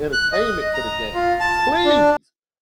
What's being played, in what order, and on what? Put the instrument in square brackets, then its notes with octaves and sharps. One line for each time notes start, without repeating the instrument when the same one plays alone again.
[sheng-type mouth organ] F#6
D#5
A#5
F4
A5
D4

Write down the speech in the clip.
entertainment to the game. Please